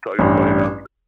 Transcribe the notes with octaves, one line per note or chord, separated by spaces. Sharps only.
A1 G2